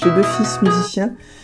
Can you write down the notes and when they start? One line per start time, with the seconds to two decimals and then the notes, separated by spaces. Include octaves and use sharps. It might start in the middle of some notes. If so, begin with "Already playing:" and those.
0.02 B2 E4
0.23 B2
0.33 F#4
0.44 B2
0.65 B2 G#4